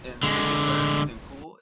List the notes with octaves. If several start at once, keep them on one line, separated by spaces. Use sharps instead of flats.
D3 G#3